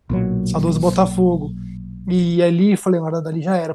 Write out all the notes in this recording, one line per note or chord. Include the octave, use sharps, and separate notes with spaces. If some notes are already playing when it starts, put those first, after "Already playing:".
B1 A#2 F#3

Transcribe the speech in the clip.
Saudoso Botafogo. E ali, falei, agora dali já era.